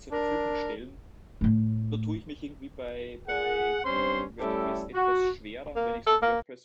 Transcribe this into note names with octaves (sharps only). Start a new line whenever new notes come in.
D4 A#4
A2 A3
G#4 F#5
G2 G3 C4 C#4 C5 C6
G3 A3 C#4 E4 G4 A4
F#4
A#3
A4
A#3